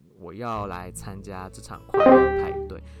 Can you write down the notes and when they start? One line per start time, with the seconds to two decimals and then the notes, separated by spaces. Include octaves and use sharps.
1.94 G4
2.00 D#5
2.06 C4
2.12 G4